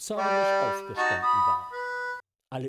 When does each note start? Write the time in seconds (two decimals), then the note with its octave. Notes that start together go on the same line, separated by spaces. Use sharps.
0.17 G3 G4 D5
0.97 D#4 F#4 A5
1.23 B5 D#6
1.72 B4